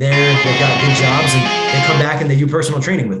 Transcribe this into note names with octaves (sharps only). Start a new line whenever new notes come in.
C#3 F4
G#4
F2 F#4
F2 F4
F#4
F4
F3 F4
G#3 G#4
F5
F4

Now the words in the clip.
they're they've got good jobs and they come back and they do personal training with